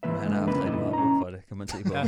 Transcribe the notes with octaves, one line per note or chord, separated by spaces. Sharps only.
E3 A#3 B4 E5
D3 G#3
F2 C#3 A#3 B4 B5
A#2 D3 E4 D#5
C#4 A#5